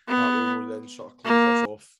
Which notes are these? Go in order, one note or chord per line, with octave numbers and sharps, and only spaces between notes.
B3
A#3